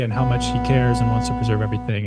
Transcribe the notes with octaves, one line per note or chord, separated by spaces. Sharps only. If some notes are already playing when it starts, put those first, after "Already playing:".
A#1 B3